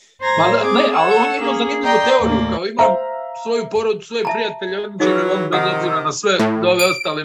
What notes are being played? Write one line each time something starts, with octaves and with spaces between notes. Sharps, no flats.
C5 A#5 G#6 A#6
C4 G#4 D6 G#6
A4 C#5 F#5 E6
A#3 C#4 G#4
D5 D#5 G5 A#5 C6 G6
D#2 A2 A#3 D5
C5 E5 F5 A#5
E5 A5 A#5
E3 F#3 D#4 G#4
C3 D#3 F#5 D#6
A2
D7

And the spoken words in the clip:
Ma da, ne, ali on je imao zanimljivu teoriju, kao imam svoju porodu, svoje prijatelje, oni će me voliti bez obzira na sve, da ove ostale